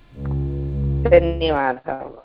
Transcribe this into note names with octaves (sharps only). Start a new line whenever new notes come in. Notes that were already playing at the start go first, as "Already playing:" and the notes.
C#2
C#2